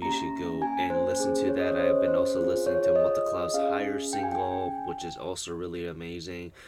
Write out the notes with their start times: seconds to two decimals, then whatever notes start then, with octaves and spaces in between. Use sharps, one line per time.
0.02 A#3 C#4 G4 A#5
0.62 G#5
0.90 C5
1.20 C#4 G#4
1.49 C#5
1.59 D#5
1.69 C#5
1.79 C5
2.08 C5
2.37 C4 F4 G#4
2.67 C#5
2.96 D#5
3.54 C#4 G#4 F5
4.13 G5
4.23 G#5
4.32 G5